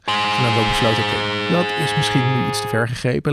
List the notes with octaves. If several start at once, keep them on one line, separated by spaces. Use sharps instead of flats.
G#4 C5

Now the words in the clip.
Dus toen hebben we ook besloten, oké, dat is misschien nu iets te ver gegrepen.